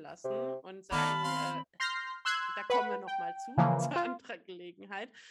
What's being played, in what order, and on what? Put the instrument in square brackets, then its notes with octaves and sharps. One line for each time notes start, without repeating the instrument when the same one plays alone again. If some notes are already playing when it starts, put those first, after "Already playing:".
[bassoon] C3
[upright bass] D#3 B3 [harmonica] A3 D#4 D5 [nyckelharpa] F5 A5 [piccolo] B5
[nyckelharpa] C4 [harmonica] F5 C6
[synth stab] C6 F6 G6 A#6 C7
C6 E6 F#6 G#6
B4 F#5 B5
G5
C#3 E3 F3 A#3
F4